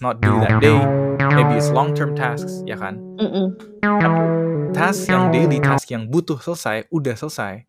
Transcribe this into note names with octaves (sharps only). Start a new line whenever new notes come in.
G#2
A2
A2
A2
C#3
C#3
D3
F#3
G#3
A3
G#3
G#3
E3
D3
F#3
G#3
F#3
F#3
E3
D3
C#3